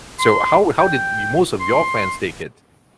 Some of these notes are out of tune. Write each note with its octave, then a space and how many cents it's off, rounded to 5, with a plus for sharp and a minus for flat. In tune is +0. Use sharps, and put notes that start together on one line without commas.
C6 -20
G5 +0
C6 +10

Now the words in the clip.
So how how did most of your fans take it?